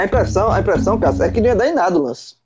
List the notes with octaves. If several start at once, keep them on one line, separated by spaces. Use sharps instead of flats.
D2 G#2
C#2 A2
E1 F#2 A3 C4
C#2 F#2 C#4